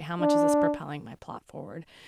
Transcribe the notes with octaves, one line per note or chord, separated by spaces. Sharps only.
D4